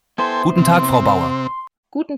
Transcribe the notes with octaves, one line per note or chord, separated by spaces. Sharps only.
B3 E4 A4 C5 G5 G#5 C6
C3 C4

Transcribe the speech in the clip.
Guten Tag, Frau Bauer. Guten